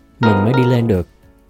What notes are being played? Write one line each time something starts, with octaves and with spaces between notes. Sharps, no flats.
G#2 F3 G#3 B3 A#4
A#4